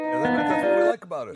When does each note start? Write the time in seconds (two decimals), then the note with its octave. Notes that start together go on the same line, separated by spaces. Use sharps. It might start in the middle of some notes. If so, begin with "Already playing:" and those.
Already playing: D#4 B4 A#5
0.21 B3 F5
0.38 D4
0.50 D#4
0.63 F4 D5